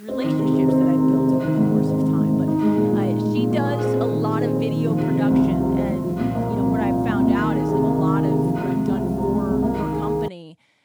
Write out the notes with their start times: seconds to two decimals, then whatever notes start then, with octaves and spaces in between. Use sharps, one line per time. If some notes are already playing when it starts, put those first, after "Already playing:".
0.09 C4
0.24 D#3
0.39 C3
0.54 C3
0.69 C4
0.83 D#3
0.98 C3
1.13 C3
1.29 C4
1.42 D#3
1.58 G#2
1.72 G#2
1.88 C4
2.02 D#3
2.17 G#2
2.32 G#2
2.48 D#4
2.62 G#3
2.77 A#2
2.91 A#2
3.07 D#4
3.22 G#3
3.37 A#2
3.52 A#2
3.67 G#4
3.81 C4
3.96 C5
4.11 D#3
4.26 G#4
4.41 C4
4.56 C5
4.71 D#3
4.85 F3
5.00 C3
5.16 C4
5.30 C2
5.45 F3
5.60 C3
5.75 C4
5.89 C2
6.05 F3
6.19 A#2
6.35 A#3
6.50 C2
6.64 F3
6.79 A#2
6.94 A#3
7.09 C2
7.24 A#3
7.38 D#3
7.54 G#4
7.69 C3
7.84 A#3
7.98 D#3
8.13 G#4
8.28 C3
8.43 F3
8.58 C3
8.73 G#3
8.87 C2
9.03 F3
9.17 C3
9.33 G#3
9.47 C2
9.63 A#3
9.77 D#3
9.93 G#4